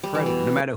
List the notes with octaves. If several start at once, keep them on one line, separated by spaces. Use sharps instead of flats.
G3
E3
B2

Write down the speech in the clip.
Predator. No matter